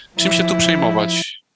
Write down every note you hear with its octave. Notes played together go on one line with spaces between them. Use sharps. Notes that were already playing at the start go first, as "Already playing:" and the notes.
F3 E4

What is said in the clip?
czym się tu przejmować?